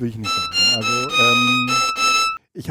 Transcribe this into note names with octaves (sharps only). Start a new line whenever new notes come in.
E6
F6
E6
D#6
E6
E6